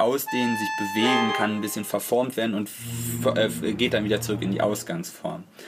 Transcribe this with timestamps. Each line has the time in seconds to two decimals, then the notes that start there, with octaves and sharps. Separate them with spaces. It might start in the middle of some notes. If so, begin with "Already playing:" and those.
0.27 A5
1.01 G4 G#4 D#5 C6
2.77 E2 A#2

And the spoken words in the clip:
ausdehnen, sich bewegen, kann ein bisschen verformt werden und äh, geht dann wieder zurück in die Ausgangsform.